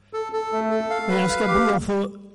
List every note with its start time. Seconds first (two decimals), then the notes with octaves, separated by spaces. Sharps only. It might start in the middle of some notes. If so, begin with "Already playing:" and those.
0.13 A4
0.33 A4
0.52 A3
0.71 A4
0.90 F5
1.09 B4
1.30 F5
1.48 G4